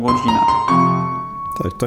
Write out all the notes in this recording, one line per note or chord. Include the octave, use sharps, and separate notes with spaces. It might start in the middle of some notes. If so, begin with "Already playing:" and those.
C6
A#5
C6
F2 C3 F3 C#6